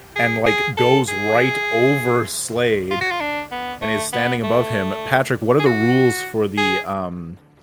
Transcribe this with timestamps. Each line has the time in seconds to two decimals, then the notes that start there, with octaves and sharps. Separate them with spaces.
0.16 G#4
0.46 G#4
0.77 A4
1.08 G#4
2.91 F4
3.01 F#4
3.11 F4
3.21 D4
3.52 B3
3.82 A3
4.13 B3
4.43 A3
5.59 G#4
5.66 F#4
6.57 G#4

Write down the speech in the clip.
and like goes right over Slade and is standing above him. Patrick, what are the rules for the um,